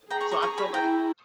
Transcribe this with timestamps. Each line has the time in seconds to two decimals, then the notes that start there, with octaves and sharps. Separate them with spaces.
0.10 G#4 G5 A#5
0.21 A#5 C#6
0.31 A#5 C#6
0.42 A#5 C#6
0.58 G#5 B5
0.73 E4 G5 A#5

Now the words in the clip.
so i feel like